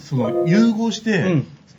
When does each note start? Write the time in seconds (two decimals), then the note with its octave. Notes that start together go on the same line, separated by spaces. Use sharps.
0.18 B4
0.21 C5
0.24 D#5
0.28 F4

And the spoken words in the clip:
その融合して、うん